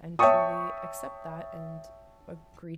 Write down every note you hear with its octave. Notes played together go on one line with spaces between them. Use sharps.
C#5 E5 G5 A5 C#6 D#6